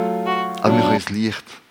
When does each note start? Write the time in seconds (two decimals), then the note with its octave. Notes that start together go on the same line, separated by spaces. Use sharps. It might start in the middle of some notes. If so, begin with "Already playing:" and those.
Already playing: F#3 A3 F4 A4
0.26 F#4
0.66 B2 F#3 C#4 D4 F4